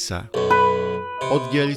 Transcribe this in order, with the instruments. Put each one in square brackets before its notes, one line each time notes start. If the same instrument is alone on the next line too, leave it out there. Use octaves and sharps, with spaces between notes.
[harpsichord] B1 F#2
[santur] B4
[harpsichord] C3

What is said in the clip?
sa. Oddeľ